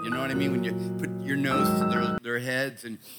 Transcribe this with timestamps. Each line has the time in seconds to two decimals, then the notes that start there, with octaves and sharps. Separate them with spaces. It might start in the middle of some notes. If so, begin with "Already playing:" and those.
Already playing: G#2 E3 D#6
0.12 F#6
0.32 A#2 F#3
1.51 G#2 D#3 F#3 E6
1.67 E6
1.81 E6
1.96 F#6